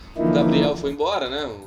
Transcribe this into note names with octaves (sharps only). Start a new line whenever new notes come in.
D3 E3 F3 A#3 D#4 E4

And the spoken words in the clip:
O Gabriel foi embora, né?